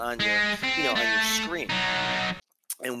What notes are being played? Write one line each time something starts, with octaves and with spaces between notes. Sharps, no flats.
G#3
C4
A3
F#3 D#4